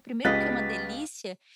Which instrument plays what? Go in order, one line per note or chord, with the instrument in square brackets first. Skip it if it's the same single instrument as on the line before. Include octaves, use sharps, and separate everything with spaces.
[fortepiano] C#2 C#3 F#6 [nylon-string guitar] B3 G4 D#5 [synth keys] A6 B6